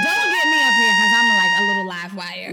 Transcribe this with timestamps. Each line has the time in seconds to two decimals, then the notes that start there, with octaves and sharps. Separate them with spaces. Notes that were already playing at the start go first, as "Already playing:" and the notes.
Already playing: G#5
0.34 A#5